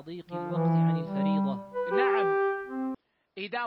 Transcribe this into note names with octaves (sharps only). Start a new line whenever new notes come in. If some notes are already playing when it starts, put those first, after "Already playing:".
F3
E3
G3
B4
G4
C4